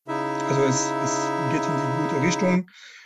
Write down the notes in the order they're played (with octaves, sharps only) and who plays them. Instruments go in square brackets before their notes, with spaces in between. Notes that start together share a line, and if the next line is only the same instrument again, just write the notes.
[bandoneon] C#3 D#4 E4 E5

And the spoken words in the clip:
Also es, es geht in die gute Richtung.